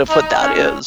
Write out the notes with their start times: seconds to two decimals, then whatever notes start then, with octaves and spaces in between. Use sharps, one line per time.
0.10 D#4
0.41 C#4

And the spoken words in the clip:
of what that is.